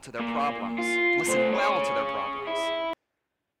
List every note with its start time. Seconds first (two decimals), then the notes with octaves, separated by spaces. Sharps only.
0.20 A#2
0.78 F4
1.28 A3 C5
1.53 G#4 C#5
2.47 E4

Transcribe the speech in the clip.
to their problems? Listen well to their problems.